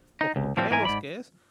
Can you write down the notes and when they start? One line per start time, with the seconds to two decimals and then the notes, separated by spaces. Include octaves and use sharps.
0.21 D#4
0.36 C#2
0.57 A2 F3 G3 A#3 C4
0.70 G#2 E3 E4 A#4 C5 G#5
0.85 G#2 B2 D5 B5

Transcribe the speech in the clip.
o como creemos que es,